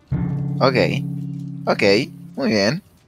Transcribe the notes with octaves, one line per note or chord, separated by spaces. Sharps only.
C#3 F3 D4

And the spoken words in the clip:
Ok. Ok. Muy bien.